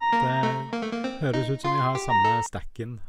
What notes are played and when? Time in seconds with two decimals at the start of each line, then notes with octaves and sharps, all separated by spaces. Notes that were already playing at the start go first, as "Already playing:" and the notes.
Already playing: A#5
0.13 A#3
0.43 A3
0.73 A#3
0.82 A3
0.92 A#3
1.04 C4
1.34 D#4
1.65 F4 C6
1.95 G4
2.10 A#5
2.24 A4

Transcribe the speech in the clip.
Det høres ut som vi har samme stacken.